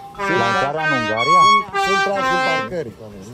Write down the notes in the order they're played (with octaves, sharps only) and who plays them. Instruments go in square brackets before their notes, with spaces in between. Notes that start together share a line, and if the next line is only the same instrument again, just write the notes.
[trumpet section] G3
D#4
C#6
G4
C4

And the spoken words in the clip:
Sunt la intrarea în Ungaria? Sunt, sunt trași în parcări.